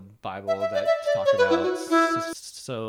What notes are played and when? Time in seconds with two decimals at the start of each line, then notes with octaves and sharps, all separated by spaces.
0.48 E5
0.61 E5
0.74 D5
0.86 E5
1.06 D5
1.25 C#5
1.38 B4
1.50 E4
1.63 F#4
1.90 E4